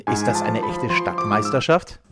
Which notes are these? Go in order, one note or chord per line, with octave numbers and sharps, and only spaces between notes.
G#2 G#5
F3
A5
F3
B5
F3
F3 C6
F3
D6
G#2
E6